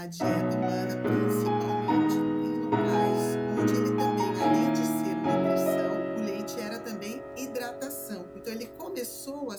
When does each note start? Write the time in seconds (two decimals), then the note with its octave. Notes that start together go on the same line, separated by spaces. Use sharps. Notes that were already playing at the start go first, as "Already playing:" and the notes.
0.20 B2 F#3 B3 D#4 E5
0.62 F#5
1.04 A#2 G#3 D#4
1.46 G#5
1.68 G#5
1.88 D#3 G#3 B3 D#4 A#5
2.72 B2 G#3 B3 E4 A#5
2.93 G#5
3.57 A#2 G#3 D#4
3.98 G#5
4.20 A#5
4.40 D#3 A#3 C#4 E4 G#5
5.24 C#3 F#3 C#4 E4 G#5
5.45 E5
5.66 D#5